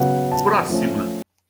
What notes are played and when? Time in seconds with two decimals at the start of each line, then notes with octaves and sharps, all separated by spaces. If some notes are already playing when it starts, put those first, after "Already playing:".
Already playing: C#3 F#3 B3 F#5
0.32 A5
0.69 F3 A3 C#4